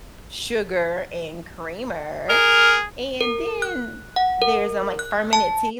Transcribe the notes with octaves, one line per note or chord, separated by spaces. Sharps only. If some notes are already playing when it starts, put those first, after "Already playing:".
G#4 A#4 F6
A#4
F#6
F#5
A#4
F#6
A5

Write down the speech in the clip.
sugar and creamer. And then there's um like fermented tea,